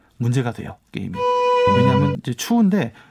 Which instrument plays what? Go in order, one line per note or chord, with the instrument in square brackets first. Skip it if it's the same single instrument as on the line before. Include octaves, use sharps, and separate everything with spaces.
[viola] B4
[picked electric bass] G2 G3 G#3